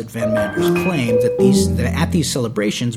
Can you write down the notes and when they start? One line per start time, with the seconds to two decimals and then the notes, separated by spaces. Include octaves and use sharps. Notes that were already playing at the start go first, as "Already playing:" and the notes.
0.21 D#5
0.37 G6
0.57 F3
0.76 D#7
1.08 B4
1.39 G3
1.55 F1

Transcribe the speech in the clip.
at Van Mander's claim that, these, that at these celebrations